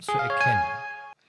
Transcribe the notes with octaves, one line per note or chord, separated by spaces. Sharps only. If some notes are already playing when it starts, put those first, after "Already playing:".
G#4
F5
C#5
G#5